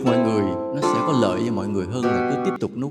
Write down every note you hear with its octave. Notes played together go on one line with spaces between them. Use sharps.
C4 E4 A4
G3 D4 F4 A4
B2 G4